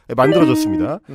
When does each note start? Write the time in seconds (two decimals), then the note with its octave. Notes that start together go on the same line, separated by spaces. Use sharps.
0.24 G4
0.32 D5
0.40 D#4